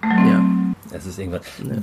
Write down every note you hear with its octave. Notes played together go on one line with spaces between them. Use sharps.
A3
F#3
C4